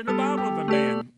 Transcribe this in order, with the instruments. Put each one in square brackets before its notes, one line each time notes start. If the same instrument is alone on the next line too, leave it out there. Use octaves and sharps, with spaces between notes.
[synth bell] G3 B3 G4 [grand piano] A4
[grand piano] G4
[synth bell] A3 G4 D5 [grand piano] A4